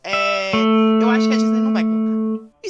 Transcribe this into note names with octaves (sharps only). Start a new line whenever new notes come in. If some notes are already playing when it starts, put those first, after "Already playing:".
E5
A3